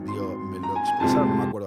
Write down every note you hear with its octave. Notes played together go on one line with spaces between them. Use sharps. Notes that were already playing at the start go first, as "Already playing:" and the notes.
Already playing: G#1 F#2 D#3
C6
A#5
G#5
G#5
F2 C3 F3 G#3 A5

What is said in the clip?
digo, me lo expresaron, no me acuerdo